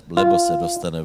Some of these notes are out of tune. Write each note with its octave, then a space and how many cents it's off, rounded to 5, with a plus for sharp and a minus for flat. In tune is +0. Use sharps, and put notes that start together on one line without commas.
F4 -15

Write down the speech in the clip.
lebo se dostane